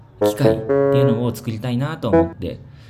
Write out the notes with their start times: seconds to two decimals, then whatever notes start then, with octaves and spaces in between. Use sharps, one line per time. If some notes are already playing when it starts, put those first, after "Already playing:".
0.21 G#2
0.44 A2
0.69 C#3
2.13 E3